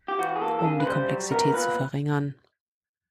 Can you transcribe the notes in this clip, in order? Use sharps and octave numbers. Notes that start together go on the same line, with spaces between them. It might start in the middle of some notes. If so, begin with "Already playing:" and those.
G4
E3 F#4
G#4
A#3 A4
A4
C#3 G#4
B4
G3 C5
F#3
B3 A#4
A#2 B4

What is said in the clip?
um die Komplexität zu verringern